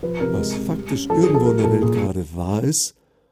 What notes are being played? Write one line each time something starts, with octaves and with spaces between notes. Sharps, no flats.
F3 B4
C3 A#4
G#3
C3
G3
C#4
F3 A4
G#4
F3
A4
G3 A#4
A#2 A4
A#2 G#4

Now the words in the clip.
was faktisch irgendwo in der Welt gerade wahr ist,